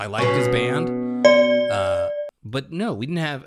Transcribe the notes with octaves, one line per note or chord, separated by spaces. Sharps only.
B2 C#4
D5